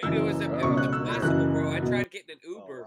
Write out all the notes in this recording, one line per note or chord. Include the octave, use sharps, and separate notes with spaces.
F#1 F#2 E3 E6
C#2 B2 C#6
F#6
E6
F#1 F#2 E3 F#6
B2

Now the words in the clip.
Dude, it was, bro. it was Oh, man. impossible, bro. I tried getting an Uber.